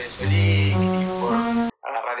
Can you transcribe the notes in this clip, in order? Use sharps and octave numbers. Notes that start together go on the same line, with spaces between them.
G2
F#3
A#3